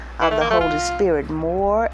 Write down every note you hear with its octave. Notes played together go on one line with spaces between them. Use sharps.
E3
A3
A#3
A3
F4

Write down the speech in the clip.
of the Holy Spirit more